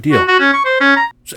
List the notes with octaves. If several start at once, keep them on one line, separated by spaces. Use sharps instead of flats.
F#4
F#4
C#4
C#6
C5
C#4
A#5